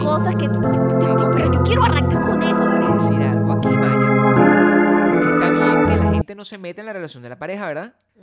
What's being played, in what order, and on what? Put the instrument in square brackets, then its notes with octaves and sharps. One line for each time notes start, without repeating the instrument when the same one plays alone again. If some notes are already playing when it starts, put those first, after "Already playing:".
Already playing: [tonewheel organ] A2 F3 G#3
C3 F3 A3 C4
F2 C3 F3 B3
F3 G#3 B3 E4
A2 E3 G#3
C3 G#3 C4 G#4
F3 G#3 D4 F4 G#4
E3 B3 D4 A4
F2 E3 G#3